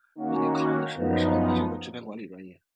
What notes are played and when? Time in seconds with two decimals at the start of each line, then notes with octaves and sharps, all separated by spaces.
0.15 D#3 A#3 C#4 F#4
0.96 F#2 F3 B3 D#4